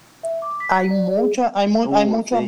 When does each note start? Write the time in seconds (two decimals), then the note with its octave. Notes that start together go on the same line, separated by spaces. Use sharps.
0.23 E5
0.42 D6
0.60 B6
0.91 D5
1.17 G#4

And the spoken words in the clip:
Hay muchas, hay, mu- hay muchas, sí.